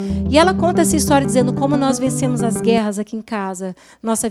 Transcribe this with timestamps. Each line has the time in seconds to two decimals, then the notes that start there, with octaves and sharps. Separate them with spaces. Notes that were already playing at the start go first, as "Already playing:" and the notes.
Already playing: G3
0.10 E2
0.26 E2
0.42 G3
0.58 B2
0.75 G3
0.91 E2
1.08 D3
1.24 G3
1.41 D3
1.57 D3
1.74 B3
1.90 B3
2.06 D3
2.23 D3
2.39 G3
2.56 G3